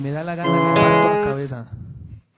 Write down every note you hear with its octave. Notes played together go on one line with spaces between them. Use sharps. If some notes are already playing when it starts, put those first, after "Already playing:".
C#3 E3 C6
G#3